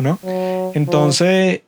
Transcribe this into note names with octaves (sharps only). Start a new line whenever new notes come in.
F#3
F3